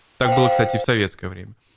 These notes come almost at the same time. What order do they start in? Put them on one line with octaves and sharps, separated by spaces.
G5 C5 F5